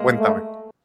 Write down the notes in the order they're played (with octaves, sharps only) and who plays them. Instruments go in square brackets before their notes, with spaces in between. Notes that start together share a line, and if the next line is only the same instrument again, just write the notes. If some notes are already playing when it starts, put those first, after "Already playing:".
Already playing: [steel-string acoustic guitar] G#3 A#3
[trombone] A3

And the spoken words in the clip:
Cuéntame.